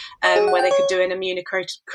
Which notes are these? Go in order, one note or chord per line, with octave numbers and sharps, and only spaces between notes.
D#5
G#4
F#5
G5
C#5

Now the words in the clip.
um, where they could do an immunochrot.